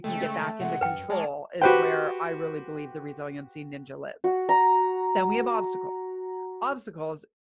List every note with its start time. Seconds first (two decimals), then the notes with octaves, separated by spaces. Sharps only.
0.04 C#3 G#3 A3 A4 G5
0.60 C3 G#3 F#5
0.81 F#2 B4 G5
1.10 G#3 C#5 D5 A5 F6
1.62 F#4 G4 B4 C5 G5
4.24 F#4
4.49 A#5